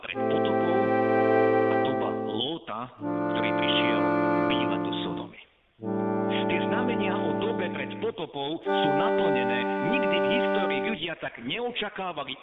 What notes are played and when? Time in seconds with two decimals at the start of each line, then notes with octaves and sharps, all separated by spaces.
0.14 A2 A3 C4 G4
2.98 A2 F3 D4
5.81 A2 G3 D4
8.66 G3 D4 G4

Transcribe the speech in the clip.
pred potopou a doba Lóta, ktorý prišiel bývať do Sodomy. Tie znamenia o dobe pred potopou sú naplnené. Nikdy v histórii ľudia tak neočakávali